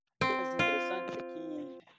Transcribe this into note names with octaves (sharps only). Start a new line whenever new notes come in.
C4
F4